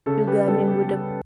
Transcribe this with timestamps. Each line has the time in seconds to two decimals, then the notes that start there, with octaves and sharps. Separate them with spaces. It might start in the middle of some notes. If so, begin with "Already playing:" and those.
0.06 C#3 A4
0.27 G4 B4
0.40 B4
0.47 G3 B3 A4
0.68 G4
0.89 C#3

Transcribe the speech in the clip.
juga minggu depan